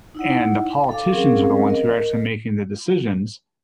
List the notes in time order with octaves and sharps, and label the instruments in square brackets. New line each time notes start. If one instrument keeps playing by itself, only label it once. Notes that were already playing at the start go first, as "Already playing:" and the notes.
[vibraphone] D#4 E4 F#5
A4 F5 D6
F#3 C4 C#4 G#4 A#4 F5
A#4 D#5